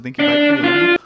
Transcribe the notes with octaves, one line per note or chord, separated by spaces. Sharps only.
D4
F4